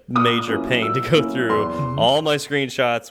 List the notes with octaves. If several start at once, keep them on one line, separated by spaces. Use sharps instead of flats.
A#2 D#6
F#3 A#3 C#4 E4
A#2 E6
F#3 A#3 C#4 E4
E2 C6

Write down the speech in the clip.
major pain to go through Mm-hmm. all my screenshots